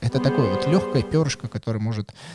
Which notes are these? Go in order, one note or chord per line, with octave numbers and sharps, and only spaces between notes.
G3 B3 G#4 C5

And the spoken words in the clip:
Это такое вот легкое перышко, которое может